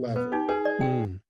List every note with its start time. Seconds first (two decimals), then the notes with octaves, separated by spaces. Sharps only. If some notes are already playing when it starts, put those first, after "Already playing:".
0.16 B3 B4
0.32 D#4 G4
0.49 G#4 B4
0.65 D5
0.81 G5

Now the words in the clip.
level. Mm,